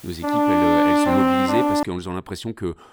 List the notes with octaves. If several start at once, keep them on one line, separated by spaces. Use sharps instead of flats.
D4
C4
D4